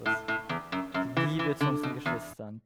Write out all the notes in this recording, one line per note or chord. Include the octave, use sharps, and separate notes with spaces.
A2
A2
E2
F#2
F#2
E3
E3
D3
B2
E2